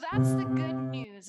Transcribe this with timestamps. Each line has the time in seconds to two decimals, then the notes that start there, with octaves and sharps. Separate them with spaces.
0.13 C3
0.48 C3